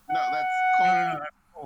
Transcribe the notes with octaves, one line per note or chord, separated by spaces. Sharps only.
F#5